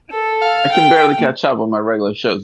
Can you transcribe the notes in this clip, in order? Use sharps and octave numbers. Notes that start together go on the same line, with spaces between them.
A4
F5
G5